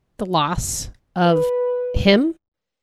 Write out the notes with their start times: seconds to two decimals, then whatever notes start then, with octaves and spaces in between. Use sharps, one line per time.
1.25 B4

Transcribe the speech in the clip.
the loss of him